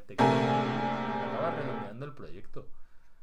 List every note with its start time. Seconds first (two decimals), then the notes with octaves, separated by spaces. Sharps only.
0.18 A#1 C3 A3 A#4 G#5